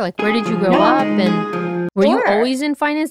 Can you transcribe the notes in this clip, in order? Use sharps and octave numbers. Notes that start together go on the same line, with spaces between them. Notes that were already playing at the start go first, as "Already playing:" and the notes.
G#4
F3
D#4
G#3
G#4
F3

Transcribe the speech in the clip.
Like, where did you grow Yeah. up and Were you always in finance?